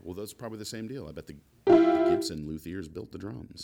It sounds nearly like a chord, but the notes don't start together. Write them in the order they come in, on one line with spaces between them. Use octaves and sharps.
G4 F4 E4